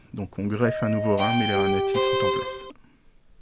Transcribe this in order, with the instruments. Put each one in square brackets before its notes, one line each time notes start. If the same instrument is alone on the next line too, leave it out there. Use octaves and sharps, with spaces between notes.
[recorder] D#5
[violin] G5
[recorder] G4
[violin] C5